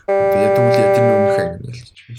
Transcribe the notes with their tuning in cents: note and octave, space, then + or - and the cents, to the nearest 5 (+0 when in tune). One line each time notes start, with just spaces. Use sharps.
G3 +5